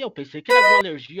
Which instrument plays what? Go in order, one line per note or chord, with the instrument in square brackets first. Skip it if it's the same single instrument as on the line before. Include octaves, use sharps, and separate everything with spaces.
[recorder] B4 [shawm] B5
[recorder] D#5